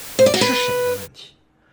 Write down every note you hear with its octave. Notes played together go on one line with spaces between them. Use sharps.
C5
D5
F#4
B4